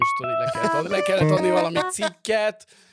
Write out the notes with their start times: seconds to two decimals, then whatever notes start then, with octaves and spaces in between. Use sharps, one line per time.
0.02 C#6
0.24 E5
0.55 E4
0.91 D5
1.21 D#3
1.37 D#4
1.77 F#4